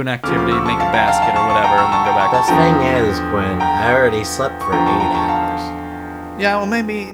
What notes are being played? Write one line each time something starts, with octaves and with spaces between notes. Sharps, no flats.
D2 C#3 F3 D6 F6
D6 F6
C#6 E6
A5 C#6
F5 A5
G5 A#5
F5 A5
F5 A5
A5 C#6
A5 C#6
G5 A#5
C#6 E6
A5 C#6
G5 A#5
A5 C#6
A5 C#6
E2 D3 F3 G5 A#5
G5 A#5
C#6
E2 D3 F3 G5 A#5
A5 C#6
G5 A#5
A5 C#6
F5 A5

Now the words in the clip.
an activity, make a basket or whatever, and then go back The to sleep. The thing is, Quinn, I already slept for 8 hours. Yeah, well, maybe